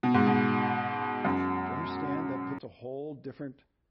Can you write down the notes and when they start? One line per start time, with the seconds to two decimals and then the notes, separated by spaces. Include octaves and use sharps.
0.03 B2
0.14 G#2
0.26 B2
1.25 F#2